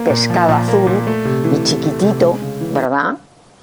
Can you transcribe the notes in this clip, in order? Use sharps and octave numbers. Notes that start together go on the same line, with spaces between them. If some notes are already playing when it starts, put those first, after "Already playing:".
Already playing: A#3
A#2
F3
A#2
A#3
A#2
A3
C3
E3
C3
A3
C3
G#3
C#3
E3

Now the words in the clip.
pescado azul y chiquitito, ¿verdad?